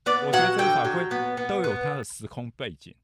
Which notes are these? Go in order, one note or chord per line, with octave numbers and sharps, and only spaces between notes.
B3 D5
F#3 F#5
D3 G5
F#3
B3
B3
B3